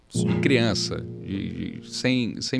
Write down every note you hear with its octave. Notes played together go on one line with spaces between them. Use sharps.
A#2 F3 G#3